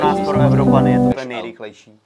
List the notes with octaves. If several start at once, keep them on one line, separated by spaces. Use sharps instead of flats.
G3
C2
B3